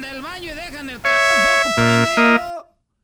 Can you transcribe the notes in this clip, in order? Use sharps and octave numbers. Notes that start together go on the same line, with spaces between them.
C#5 E5
A#2
A#3 D#5